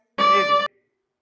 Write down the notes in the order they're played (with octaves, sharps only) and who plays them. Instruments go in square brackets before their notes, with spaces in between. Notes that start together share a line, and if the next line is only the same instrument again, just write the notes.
[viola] D5